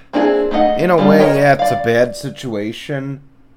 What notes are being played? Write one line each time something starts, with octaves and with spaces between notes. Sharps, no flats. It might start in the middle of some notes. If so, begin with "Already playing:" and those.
A#3 C4 D4 E4 G#4
A3 D4 D#4 D#5 F#5
G3 C4 D4 F4
A#4 C5 C#5 D#5 G5
D5 F5